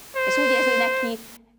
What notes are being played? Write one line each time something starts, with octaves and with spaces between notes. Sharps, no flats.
C5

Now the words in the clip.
és úgy érzi, hogy neki